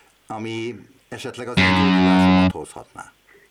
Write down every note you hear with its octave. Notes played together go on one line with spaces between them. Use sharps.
F#2